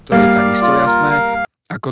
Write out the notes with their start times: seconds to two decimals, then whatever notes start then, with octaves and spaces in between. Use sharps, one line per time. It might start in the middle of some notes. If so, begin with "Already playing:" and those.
0.12 G3 A#3 F5
0.38 D5
0.61 F4
0.86 A#4
1.11 F5